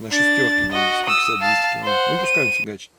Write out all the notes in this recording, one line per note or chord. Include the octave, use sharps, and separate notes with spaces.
D4 A6
F#4 D#5
D#6 E6
F5 A5
C5 F#5
D#7